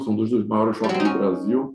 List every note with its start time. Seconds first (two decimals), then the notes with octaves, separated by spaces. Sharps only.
0.84 G3
0.89 F#3
0.94 C4
1.00 D#4
1.05 C#4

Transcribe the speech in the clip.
São dois dos maiores shoppings do Brasil.